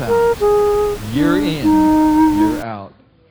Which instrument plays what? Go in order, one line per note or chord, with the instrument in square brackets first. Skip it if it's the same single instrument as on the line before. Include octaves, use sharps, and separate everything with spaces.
[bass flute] A#4
G#4
D4
D#4